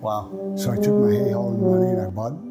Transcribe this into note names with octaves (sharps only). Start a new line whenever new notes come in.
G3
G#3
G3
F#3